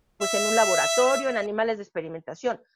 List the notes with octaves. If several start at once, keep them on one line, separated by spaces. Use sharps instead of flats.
E5